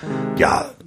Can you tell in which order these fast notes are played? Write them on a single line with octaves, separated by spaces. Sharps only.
D#3 G#3 C3